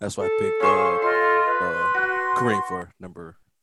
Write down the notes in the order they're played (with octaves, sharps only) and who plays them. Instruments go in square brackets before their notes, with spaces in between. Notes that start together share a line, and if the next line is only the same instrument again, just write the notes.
[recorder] A4
[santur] C#4 C5 [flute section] G#4 F5 C#6
[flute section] F4 D#5 [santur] C6
[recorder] B4
[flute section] C6
[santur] F#4